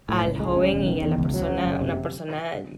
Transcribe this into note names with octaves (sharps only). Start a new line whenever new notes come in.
A2
C#2
G#3
C#3
E1
D#3
E2
C#2
F#3
C#3
F#1
C3